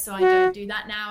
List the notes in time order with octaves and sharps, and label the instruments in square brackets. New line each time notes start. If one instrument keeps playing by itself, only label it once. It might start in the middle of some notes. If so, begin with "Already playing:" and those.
[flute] F#4